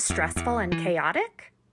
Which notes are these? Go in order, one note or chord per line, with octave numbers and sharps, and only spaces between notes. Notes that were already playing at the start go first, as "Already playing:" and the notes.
E2
E2
E3